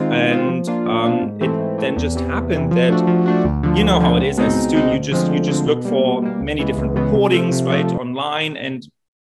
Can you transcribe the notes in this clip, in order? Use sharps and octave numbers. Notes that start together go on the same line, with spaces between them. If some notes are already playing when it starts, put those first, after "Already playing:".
Already playing: D#3 G#3 C4 F4
D#3
G#3 C4 F4
F3
A#3 D4 F4
F3
A#3 D4 F4
G#2
E3 A3 C4 E4
G#2
E3 A3 C4 E4
E2
C3 E3
E2
C3 E3
F3
A3 D4 F#4
F3
A3 D4 F#4
D2
D3 F3
D2
D3 F3
C#2
B2 G#3 C4 D#4
C#2
B2 G#3 C4 D#4
D2
D3 F3 G#3 C4
D2
D3 F3 G#3 C4
B2
G3 A#3
B2
G3 A#3
C#2
C#3 E3 G#3 B3
C#2
C#3 E3 G#3 B3
C3
F3 A3
C3
F3 A3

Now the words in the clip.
And um, it then just happened that you know how it is as a student you just you just look for many different recordings right online and